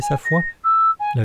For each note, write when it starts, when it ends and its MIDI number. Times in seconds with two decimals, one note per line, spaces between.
0.01 0.16 80
0.25 0.49 94
0.64 0.91 88
0.99 1.11 80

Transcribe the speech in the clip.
sa foi? La